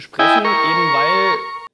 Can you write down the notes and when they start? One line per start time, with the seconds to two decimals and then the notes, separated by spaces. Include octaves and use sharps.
0.19 E4 D#5 G5 G#5
0.45 A#4 C#6